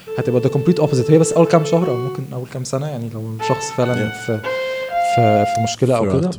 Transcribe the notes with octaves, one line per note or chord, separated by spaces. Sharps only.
A4
F#4
A4
F#5
C5
F5